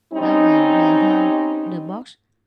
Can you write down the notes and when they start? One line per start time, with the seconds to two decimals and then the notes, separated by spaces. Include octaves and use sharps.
0.13 G3 C4 C#4 D#4